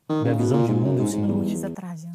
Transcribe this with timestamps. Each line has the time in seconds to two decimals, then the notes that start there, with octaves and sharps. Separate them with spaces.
0.09 D#3
0.24 C#3
0.39 B2
0.53 A#2
0.68 G#2
0.84 F#2
0.98 G#2
1.13 G#2
1.28 E2